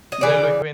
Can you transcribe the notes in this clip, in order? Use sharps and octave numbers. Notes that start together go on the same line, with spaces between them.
D#5
C#3 E3 D5